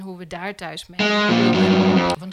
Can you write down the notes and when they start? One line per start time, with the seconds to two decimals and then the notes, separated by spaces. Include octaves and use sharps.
1.00 G#3
1.29 A#2 F3
1.54 G2 F#3
1.96 F2